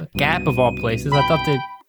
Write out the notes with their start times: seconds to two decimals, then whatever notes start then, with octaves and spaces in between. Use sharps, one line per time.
0.15 C2 G2 B2 D#7
1.12 G5 B5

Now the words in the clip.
Gap of all places. I thought they.